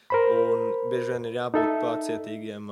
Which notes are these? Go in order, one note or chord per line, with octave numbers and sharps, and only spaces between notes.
A#4 C5 B5
D#4 A4 E5